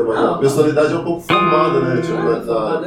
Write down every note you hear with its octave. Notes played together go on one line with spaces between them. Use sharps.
E3 F4 D#6